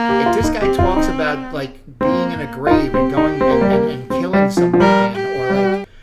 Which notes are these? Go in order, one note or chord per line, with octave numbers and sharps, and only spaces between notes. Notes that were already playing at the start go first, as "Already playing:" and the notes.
Already playing: A#3
G4
F4
D#4
C4 G4
F4
D#4
A#3 C4
F4
D#4 G4
C4
D#4
C4
A#3
G3
A#3
C4
G3
F3
F3
G3 A#4
G4
G3